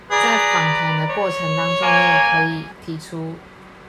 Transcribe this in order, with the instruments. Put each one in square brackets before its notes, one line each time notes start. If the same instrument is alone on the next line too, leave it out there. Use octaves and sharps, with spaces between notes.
[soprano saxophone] G#4 [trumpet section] B4 D5 A#5
[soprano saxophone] C#5
[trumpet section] A#3 G#5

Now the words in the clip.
在访谈的过程当中，你也可以提出